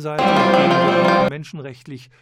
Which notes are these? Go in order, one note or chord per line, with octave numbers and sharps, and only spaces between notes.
G3 C4
F4 C5
F3 C4
F4 C5
G3 C4
F4 C5